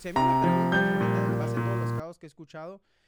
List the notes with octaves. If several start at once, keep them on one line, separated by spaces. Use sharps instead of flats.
C3 A#5
F3
G3 G6
A#2
A#2
A#2